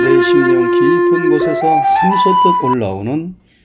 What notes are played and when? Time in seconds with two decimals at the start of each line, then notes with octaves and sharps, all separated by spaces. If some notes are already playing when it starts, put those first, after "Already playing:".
Already playing: F4
0.57 F4
1.41 E5
1.61 G5
1.82 G5
1.96 A5
2.10 B5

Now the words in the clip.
내 심령 깊은 곳에서 샘솟듯 올라오는